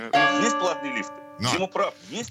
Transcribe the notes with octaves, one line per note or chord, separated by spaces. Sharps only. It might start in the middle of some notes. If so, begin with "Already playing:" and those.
D4 C#5 F5